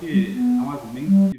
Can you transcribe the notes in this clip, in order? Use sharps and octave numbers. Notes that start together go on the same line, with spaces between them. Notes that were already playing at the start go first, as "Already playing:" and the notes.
G3
B3
G3